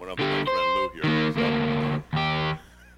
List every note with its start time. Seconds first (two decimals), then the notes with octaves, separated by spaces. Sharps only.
0.19 D3 G4
0.47 C5
1.04 D#3 A#3
1.36 D2 A#3
2.13 D#2 G4